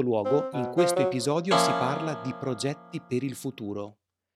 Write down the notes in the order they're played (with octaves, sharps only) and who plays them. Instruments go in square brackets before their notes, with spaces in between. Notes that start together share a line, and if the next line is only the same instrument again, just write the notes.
[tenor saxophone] C4
B2
F3
F#3
[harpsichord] F3 A#3 C#4 E4